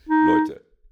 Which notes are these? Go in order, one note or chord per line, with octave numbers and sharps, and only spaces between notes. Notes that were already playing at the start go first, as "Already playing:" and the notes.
D#4